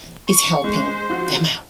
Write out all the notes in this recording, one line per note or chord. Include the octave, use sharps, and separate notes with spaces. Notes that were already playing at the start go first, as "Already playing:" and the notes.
C#6
G#3 C5
F3 F#4